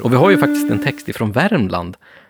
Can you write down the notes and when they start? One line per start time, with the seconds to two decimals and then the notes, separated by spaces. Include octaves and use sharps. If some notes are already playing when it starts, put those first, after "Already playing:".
0.20 D4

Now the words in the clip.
Och vi har ju faktiskt en text ifrån Värmland